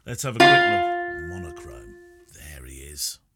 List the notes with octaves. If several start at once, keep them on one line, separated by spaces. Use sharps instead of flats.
F4 F5